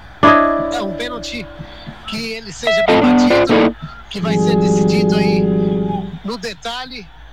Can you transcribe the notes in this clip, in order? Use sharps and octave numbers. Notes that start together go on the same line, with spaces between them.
D4 E4 C#5 D#5
E5
A2 C4 F4 A4 D#5 F5
B3 D4
F4 C5 D5
A3 A#3 D#4 E4 A4 D5
G#1 F3 G3 F#4 G#4